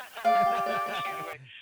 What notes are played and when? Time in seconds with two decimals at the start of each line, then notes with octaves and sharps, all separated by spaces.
0.24 D5 F5
0.46 G4
0.66 D5
0.86 D5
1.06 G4